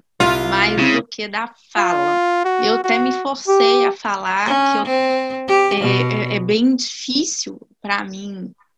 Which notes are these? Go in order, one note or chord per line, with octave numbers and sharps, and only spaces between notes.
C2 F4
C#3 C4 E4
F4
F#4
F#4
G4
C#4
C4
G4
B2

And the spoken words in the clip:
mais do que da fala. Eu até me forcei a falar que eu, é, é, é bem difícil para mim,